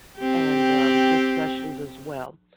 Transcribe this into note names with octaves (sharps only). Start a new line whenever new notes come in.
C4 G4